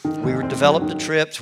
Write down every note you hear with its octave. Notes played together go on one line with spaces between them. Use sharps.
D#3
D#2
C4
F#3
D#3